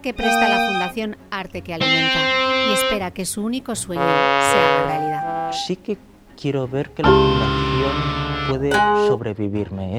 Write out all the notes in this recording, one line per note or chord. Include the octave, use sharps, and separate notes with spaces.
A#3 G5 D#6
C4
C#3 B4
B4
G5
E3
C#2 D3 E4 G4 C5 A5 F6
G#3 F#5